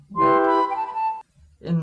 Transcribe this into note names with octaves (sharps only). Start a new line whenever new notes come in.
E4 G4 B4 C6
B5
G5
A5
B5
A5